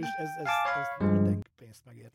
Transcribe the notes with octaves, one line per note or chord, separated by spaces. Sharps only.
G5
F5 G#5 A5 D6
C#5 F5 B5
G2 F3 G#3